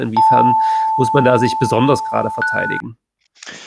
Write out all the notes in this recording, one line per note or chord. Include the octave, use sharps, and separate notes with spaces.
A5
F#6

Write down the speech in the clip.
Inwiefern muss man da sich besonders gerade verteidigen?